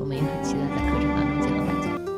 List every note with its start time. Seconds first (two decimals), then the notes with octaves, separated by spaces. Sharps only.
0.19 D#3 C#4
0.43 G3 B3
0.67 D#3 D4
0.92 G3 B3
1.15 D#3
1.40 G3 B3
1.63 D#3 D4